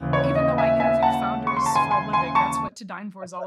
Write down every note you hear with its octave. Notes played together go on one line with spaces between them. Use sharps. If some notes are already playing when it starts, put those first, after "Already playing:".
Already playing: D#2 C#3 E3
C#5
D#5
E5 G#5
E5 G#5
F#5 A5
C#6
C6
A5
G#5 C6
G#5 C6
G#5 C6
A5 C#6